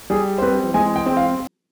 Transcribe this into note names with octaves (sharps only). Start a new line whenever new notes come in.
G3 G#4
C5
C4 B4
G#3 G#5
G5
C4
F5